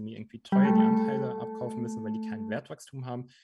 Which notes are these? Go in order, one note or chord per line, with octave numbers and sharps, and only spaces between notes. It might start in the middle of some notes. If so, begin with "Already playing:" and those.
G3
A3